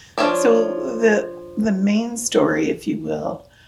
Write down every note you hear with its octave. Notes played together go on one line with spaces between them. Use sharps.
F3 F#3 D4 C#5 D5